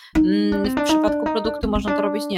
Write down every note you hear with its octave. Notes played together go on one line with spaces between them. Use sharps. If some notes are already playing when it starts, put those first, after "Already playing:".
D#4
D4
C4
D4
D#4
D4
D#4
D4
C4
C4
D4